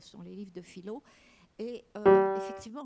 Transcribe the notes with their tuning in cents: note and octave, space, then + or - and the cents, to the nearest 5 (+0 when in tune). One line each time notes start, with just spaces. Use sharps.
G3 -20